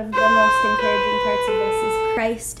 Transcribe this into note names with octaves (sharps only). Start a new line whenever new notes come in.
C5
B4
A4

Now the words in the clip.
of the most encouraging parts of this is Christ